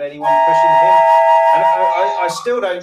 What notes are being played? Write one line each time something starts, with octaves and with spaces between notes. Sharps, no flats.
E5 G#5 A#5